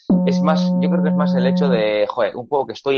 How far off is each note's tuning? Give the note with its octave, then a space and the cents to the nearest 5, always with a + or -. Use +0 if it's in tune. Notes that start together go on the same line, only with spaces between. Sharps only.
F#3 -40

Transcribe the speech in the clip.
es más, yo creo que es más el hecho de, joder, un juego que estoy